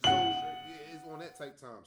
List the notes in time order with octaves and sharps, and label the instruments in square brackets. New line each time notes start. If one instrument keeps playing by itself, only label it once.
[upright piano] F#5 F#7